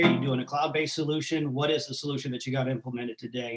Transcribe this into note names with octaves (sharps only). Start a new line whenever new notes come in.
C3 F3 G#3 E4 F4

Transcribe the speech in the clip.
Are you doing a cloud-based solution? What is the solution that you got implemented today?